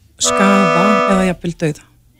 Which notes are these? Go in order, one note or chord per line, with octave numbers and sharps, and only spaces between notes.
B3 D5 E5